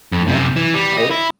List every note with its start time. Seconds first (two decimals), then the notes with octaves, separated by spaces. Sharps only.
0.12 F2
0.27 F#2 C3
0.56 E3
0.74 G3
0.98 C#4 D#5
1.11 E4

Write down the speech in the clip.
né? O,